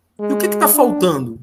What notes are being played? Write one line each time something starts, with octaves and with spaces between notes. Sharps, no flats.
G#3
D4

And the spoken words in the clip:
e o que está faltando